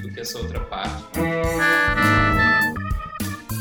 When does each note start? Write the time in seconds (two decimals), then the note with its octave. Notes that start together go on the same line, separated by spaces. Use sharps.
1.15 E3
1.59 D4 G#5
1.96 D#2 G#2 D4 E5
2.38 A5